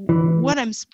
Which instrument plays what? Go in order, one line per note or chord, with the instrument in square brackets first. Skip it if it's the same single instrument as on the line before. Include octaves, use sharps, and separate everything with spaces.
[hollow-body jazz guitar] E3